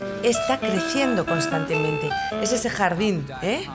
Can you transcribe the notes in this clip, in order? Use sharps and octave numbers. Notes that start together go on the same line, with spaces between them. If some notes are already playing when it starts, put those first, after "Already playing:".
G3
E5
A3
E4
E4
E4
C#4
A4
G5
A3